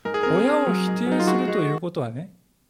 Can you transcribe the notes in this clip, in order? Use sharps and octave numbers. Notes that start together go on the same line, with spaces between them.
G#2 A#4
G#4
C4 A#4
C4
F#3
G#2
F#3
D#4
F4
G#3 F#4
G#3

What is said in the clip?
親を否定するということはね、